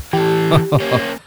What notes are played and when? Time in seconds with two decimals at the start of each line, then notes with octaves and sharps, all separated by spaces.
0.13 E3 G4 A4
0.80 A#3 C#4